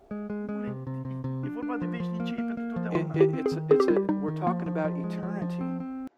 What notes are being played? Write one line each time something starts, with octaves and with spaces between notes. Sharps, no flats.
G#3
G#3
G#3
C3
C3
C3
C3
D4
D4
F3
F3
A#3
A#3
A#3
F3
D#3 F4
D#3
G4
C4
G#4
D#3
C4 G#4
G4
G3 F4
G4
G3 D#4
D#3
F3 A#3
F3
F3
G#3
F3
F3
C4
C4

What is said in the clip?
Omule, e- vorba de veșnicie pentru totdeauna. it, it's, it's a, we're talking about eternity.